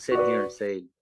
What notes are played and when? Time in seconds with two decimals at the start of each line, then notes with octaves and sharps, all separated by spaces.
0.11 F#4
0.15 D5
0.19 B4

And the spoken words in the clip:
sit here and say,